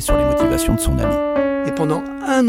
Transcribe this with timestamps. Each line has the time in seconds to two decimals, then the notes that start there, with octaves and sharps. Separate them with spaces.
0.08 D4
0.40 E4
1.04 D4
1.36 C#4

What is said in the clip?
sur les motivations de son ami. Et pendant un